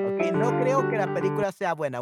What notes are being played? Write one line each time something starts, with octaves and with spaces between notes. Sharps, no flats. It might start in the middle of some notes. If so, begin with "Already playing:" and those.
Already playing: G3
E4
D3
F4
G3 F#4
G4
D3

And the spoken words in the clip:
Okay. No creo que la película sea buena.